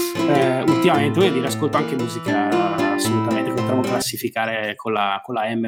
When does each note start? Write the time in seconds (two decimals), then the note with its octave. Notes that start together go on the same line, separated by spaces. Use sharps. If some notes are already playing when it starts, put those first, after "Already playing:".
Already playing: F4
0.15 F3 C4 E4
0.35 G4
0.41 C3 F4
0.68 F3 C4 E4
0.94 A2 F4
1.20 E3 A#3
1.47 A2
1.73 E3 A#3
1.99 E3
2.26 G3 D4
2.52 E3 F4
2.78 G3 D4 F4
3.05 A2 E4
3.31 G3 C4
3.57 A2 C5
3.84 G3 C4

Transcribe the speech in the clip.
Eh, ultimamente, voglio dire, ascolto anche musica assolutamente potremmo classificare con la, con la, M